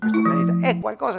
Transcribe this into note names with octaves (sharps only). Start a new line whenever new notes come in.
A3
E4
F3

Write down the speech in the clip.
questo pianeta. È qualcosa